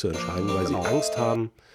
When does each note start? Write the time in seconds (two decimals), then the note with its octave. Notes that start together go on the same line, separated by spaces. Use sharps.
0.14 F3 A#3 D4 F4 A#4
0.48 G3 C4 G4 A#4
0.82 A3 D#4 A4 C5
1.16 A#2 A3 D#4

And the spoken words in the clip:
zu entscheiden, weil Genau. sie Angst haben,